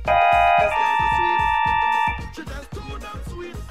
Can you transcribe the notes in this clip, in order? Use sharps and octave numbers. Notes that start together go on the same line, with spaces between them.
D#5 F5 G5 G#5 B5 D#6
A5 A#5 D6